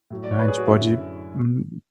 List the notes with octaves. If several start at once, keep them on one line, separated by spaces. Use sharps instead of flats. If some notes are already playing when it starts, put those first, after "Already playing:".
A2 F#3
D5
C#5
B4
G#4
F#4
F#2 D3 F#3 E4